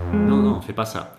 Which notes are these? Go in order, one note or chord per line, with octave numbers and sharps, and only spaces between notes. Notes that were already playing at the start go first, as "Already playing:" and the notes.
Already playing: F2
G#3